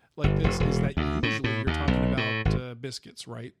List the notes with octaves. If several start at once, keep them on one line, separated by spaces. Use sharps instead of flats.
G1
F1
E1
D2
A2
A2
D#2
B1
A2
G#1